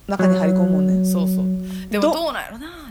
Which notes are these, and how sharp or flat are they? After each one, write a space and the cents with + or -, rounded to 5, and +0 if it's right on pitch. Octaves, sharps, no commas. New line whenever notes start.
F#3 +10